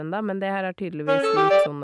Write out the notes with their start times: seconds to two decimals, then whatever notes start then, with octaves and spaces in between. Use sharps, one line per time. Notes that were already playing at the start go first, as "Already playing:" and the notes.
1.07 C#4
1.22 A4
1.36 G4
1.50 D5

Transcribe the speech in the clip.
ennå, men det her er tydeligvis litt sånn